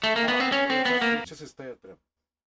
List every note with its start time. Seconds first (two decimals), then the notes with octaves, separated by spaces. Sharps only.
0.04 A3
0.16 A#3
0.28 B3
0.40 C4
0.52 C#4
0.70 C4
0.85 B3
1.02 A#3